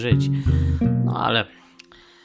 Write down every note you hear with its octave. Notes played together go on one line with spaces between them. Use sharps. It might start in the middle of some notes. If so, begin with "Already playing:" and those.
D2 C#3 F#3
E2 C3 D#3
B2 F#3 A#3